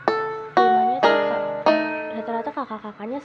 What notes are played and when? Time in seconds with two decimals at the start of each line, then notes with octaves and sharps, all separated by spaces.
0.08 A4
0.57 F#4
1.03 G#3 D4 G#4 A#4
1.66 A3 D#4